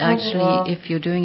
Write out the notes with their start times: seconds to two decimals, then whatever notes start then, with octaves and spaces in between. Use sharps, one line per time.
0.04 A#3
0.13 A2
0.22 A3
0.30 F#3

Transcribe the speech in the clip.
actually, if you're doing